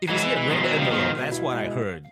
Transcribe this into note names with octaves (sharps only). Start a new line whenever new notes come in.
E3 F#3 G#3
E3
G#3
E3
B2 D#3 F3
E3 F#3
G#3
F3 G3
B2 D#3 F3
B2
E4
G#3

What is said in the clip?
if you see a red envelope, that's what I heard.